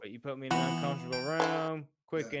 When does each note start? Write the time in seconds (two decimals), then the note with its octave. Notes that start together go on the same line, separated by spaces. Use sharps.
0.51 E3 B3 F#4
1.13 G5
1.40 D3 C#4 E4